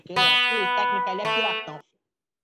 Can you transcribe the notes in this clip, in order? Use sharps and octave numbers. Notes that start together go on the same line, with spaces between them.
B3
A3